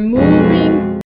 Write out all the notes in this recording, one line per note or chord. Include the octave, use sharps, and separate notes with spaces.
B1 F2 F3 G#3 F#4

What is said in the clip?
moving